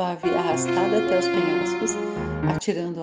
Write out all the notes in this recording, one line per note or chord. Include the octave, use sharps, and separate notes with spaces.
F4 F#4
C3
F4
F#4
C#4
F#3
F#3
G#3
D#2
D#3